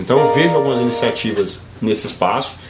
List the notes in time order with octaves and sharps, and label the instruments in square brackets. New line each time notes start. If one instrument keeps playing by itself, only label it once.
[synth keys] G#4 A#4 D5 D#5 F5 A#5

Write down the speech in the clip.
Então eu vejo algumas iniciativas nesse espaço